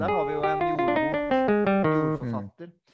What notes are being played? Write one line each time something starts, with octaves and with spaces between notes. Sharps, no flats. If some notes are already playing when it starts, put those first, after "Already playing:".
G#4
G4
F4
F4
D4
D#4
D4
C4
G#3
G3
D#3